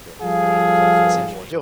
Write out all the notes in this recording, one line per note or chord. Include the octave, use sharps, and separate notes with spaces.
F3 G3 G#4 A4 F5